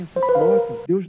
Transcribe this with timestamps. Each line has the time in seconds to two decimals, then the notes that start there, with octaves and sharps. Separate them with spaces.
0.16 C5
0.23 B5
0.29 B4
0.35 F5
0.41 A#4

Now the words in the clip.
essa troca. Deus